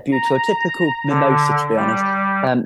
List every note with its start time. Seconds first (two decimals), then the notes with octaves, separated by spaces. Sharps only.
0.12 A#5
1.09 D3
1.76 G3